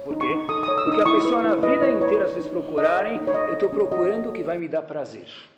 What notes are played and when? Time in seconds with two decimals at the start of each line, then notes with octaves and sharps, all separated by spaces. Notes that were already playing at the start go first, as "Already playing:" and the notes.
Already playing: C#5
0.11 D#4
0.21 C#6
0.30 D#4
0.49 A4 D#6
0.63 C#5 D#6
0.78 E6
0.87 D#4 D#6
1.06 E4 C#6
1.25 B4
1.44 E4
1.63 B4 D#5
1.82 E4 C#5
2.01 B4 C#5
2.20 C#5
2.39 D#4
2.58 D#4
2.78 A4 D#5
2.97 C#5
3.15 D#4
3.27 C#5
3.34 A4 D#5
3.54 C#5
3.72 C#4
3.85 C#5
3.92 F#4 D#5
4.10 A4
4.30 C#5